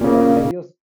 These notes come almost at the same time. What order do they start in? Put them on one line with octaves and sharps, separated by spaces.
A#2 C#3 A#3